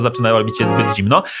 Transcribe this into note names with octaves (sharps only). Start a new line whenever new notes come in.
F#4
F3 C#4 G#4 A#4 F6